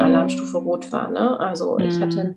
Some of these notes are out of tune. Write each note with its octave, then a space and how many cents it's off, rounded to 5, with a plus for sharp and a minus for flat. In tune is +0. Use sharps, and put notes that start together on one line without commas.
F#3 +0 C4 +0 C#5 +5